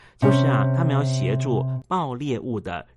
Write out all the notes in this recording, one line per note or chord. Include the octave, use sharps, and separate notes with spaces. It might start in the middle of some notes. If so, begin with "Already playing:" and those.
C3 C#4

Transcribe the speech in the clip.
就是啊，他们要协助爆猎物的。